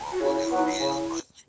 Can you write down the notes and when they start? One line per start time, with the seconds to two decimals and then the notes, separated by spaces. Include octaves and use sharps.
0.12 F#4
0.20 C#3 E4
0.50 F#3 B3 E4 F#4
0.58 D#4
0.68 E4
0.80 C#3